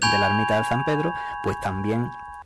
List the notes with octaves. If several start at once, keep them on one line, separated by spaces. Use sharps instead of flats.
G#5 B5 C#6 G6 G#6 F7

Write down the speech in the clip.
la ermita del San Pedro, pues también